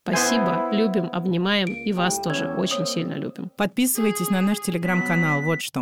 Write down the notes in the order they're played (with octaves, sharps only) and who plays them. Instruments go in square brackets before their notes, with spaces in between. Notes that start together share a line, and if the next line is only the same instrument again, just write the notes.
[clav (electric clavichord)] B3 C5 G#5 [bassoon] E4
[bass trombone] C#2 [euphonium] A#3 [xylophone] D7
[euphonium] A2 [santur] G3
[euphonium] E2 [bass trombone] C#4 [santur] E6 [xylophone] G#6
[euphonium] A#3 [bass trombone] C4 [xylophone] C#5 D#6
[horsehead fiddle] G#4
[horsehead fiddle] F#3 B3 [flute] B6